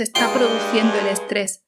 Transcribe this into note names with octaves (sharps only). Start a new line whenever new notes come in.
G2 G#3 F4 G5 C6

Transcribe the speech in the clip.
está produciendo el estrés